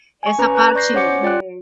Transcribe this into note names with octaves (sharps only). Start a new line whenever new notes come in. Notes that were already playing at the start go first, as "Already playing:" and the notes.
G#5 C#6
C#4 B4 A#5
B4 A#5 F#6
D5 C#6 G6 A#6 C7
C#4 C5 C#5 F#5 D6 C#7
F4 D5 G5 F#6